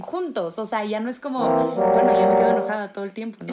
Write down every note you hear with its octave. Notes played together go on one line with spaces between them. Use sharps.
E3 A#3 C4
F#3 G3 A#3